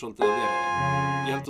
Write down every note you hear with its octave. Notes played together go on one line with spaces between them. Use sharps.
F4 G#4 C5 G#5
F2 C#3